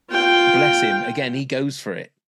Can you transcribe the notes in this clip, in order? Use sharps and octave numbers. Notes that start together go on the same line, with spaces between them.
F4 G5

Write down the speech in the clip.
bless him, again, he goes for it.